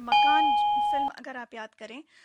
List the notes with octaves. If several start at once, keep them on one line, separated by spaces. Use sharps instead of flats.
G#5 G7